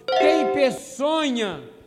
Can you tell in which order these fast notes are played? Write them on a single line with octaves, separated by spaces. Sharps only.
C5 F#5 E5 G4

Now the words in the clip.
tem peçonha